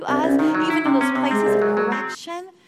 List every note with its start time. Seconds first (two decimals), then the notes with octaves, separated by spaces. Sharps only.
0.09 C2 C4
0.24 C2 C#4
0.39 D#3 D#4
0.55 F#3
0.70 D#4 E4
0.85 C3 C#4
1.01 C4 C#4
1.15 C3 C4
1.31 G#3 C4
1.46 C2
1.62 F#3
1.77 F#3
1.92 C4